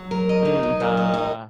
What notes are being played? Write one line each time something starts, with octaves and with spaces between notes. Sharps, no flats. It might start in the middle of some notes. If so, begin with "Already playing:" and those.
Already playing: F#3
A#4
D#5
D#4
F#3
A#4
D#5
D#4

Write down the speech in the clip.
mm. na